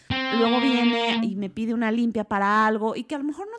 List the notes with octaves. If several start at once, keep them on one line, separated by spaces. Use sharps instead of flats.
C4
A#3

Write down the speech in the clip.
luego viene y me pide una limpia para algo y que a lo mejor no